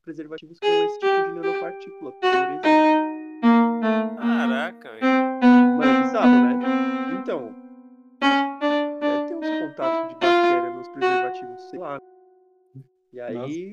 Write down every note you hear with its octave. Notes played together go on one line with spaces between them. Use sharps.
G#4
G4
G4
F#4
D#4
A#3
A3
A#3
C4
B3
C4
B3
C4
C#4
D4
D4
D#4
E4
F4
F#4